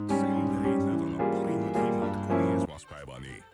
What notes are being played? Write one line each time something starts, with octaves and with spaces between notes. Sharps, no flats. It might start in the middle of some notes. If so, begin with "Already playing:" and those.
Already playing: G#2
G3 C#4 G4
G#2
G3 C#4 G4
E3
G3 A#3 F4 G#4
E3
G3 A#3 F4 G#4
G2
F3 A#3 C#4 E4